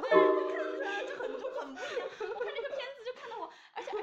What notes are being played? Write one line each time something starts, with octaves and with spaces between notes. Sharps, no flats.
D#4 F#4 G4 A#4 D#5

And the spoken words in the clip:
对，你就看得出来，就很就很不一样。我看这个片子就看到我，